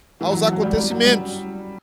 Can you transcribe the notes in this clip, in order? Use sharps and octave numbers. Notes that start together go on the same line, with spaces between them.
E3
F#3
F#3
G3
G3
F#3
G3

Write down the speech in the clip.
aos acontecimentos